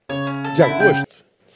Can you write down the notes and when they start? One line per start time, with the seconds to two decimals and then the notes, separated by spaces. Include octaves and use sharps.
0.09 C#3 C#5
0.27 C#4
0.44 A4
0.62 E4
0.69 D3
0.80 C#3 G5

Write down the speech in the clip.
de agosto.